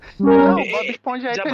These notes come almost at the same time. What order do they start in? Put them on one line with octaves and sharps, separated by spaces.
G3 C#4 A#4